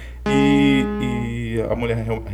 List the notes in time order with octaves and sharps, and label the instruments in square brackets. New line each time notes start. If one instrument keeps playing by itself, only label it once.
[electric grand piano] G#3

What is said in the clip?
e, e a mulher